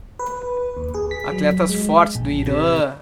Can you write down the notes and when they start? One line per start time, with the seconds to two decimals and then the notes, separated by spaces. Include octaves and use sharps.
0.19 B4
0.77 D#2
0.94 G#4
1.11 B6
1.32 F#3
1.69 G#3
2.15 A#1
2.46 C3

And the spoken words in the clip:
Atletas fortes do Irã.